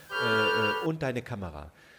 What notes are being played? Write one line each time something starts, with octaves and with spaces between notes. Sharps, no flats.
G4 A4 B4 C#5 F6 G6